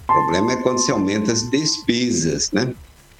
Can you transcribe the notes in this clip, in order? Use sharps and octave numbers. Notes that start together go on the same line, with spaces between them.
A5 C6